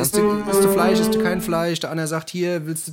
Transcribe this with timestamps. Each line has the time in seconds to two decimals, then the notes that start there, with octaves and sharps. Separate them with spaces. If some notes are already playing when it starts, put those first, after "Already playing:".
0.13 G#3
0.48 G3
0.80 A3